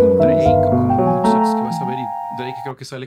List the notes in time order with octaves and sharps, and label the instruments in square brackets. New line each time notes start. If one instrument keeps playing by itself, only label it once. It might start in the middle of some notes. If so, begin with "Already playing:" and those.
Already playing: [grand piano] F#2 [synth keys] A#4 B4
[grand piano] D#3 [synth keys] E5
[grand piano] G1 [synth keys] F5
[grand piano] B2 [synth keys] F5
[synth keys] G5
[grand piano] F#3
[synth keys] G#5
[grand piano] A3 [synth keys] A#5
[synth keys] A#5